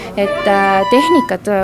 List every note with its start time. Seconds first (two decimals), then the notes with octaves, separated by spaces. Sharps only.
0.25 D5
0.80 B5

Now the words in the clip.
et tehnikad